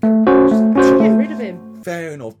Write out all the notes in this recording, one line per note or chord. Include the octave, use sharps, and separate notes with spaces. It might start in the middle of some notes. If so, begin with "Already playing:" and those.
A3
C#4 F#4 C5
A3
C#4 F#4 C5
A3